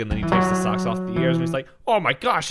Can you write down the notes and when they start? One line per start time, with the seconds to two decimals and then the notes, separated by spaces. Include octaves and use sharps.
0.11 F#3
0.22 E3
0.32 F#3
1.16 E3